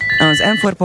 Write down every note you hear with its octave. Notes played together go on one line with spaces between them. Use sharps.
B6
A6
F#7